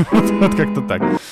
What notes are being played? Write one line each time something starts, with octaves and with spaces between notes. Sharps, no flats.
E3 G3 G#3 B3 E4
C3 D#3 F#3 A#3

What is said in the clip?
Вот- вот как-то так.